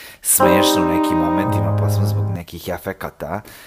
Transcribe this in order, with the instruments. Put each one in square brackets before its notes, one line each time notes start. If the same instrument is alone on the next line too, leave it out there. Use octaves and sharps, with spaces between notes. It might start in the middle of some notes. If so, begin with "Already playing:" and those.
[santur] G3 C4 [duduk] D#4
[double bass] G#2